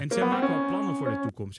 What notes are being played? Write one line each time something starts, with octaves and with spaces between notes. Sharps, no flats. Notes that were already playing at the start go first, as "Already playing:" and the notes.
A#3
B3
C4
C#4
C#4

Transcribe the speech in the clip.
En zij maken wel plannen voor de toekomst.